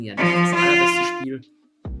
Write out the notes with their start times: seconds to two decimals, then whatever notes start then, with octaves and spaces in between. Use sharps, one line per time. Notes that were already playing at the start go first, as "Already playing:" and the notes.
0.17 F3
0.54 F4